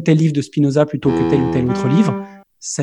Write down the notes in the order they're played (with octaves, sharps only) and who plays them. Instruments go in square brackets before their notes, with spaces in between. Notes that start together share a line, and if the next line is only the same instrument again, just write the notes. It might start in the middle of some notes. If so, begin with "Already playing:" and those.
[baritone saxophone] E2
G3